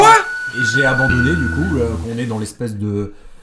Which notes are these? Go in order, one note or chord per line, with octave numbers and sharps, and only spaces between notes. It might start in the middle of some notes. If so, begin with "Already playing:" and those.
F#6
E2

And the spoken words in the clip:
Quoi? Et j'ai abandonné, du coup, euh, qu'on est dans l'espèce de.